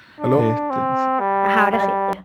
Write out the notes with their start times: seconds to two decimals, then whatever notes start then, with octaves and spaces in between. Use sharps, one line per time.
0.20 D4
0.70 C4
1.21 G3
1.72 G3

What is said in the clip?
¿Aló? Este, sí. Ajá, ahora sí, ya.